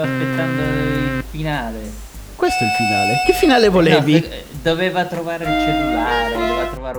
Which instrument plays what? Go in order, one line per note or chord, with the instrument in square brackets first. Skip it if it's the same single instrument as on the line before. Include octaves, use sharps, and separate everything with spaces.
[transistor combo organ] C3 C4
[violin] F#5 E7
[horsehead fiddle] D#4 F5
A#4
F4 E5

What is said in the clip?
aspettando il finale. Questo è il finale. Che finale volevi? No, se- doveva trovare il cellulare, doveva trovare